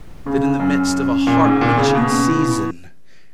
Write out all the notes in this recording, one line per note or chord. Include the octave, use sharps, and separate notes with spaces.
C#3 C#4
F#2 C#4
A#2
G#2
A#2
C#3
B2 A#3
C#4
E4
E4